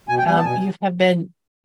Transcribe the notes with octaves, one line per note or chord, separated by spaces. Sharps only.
B2 G#5
G5
G3 B3 G#5
A5
B2 G#5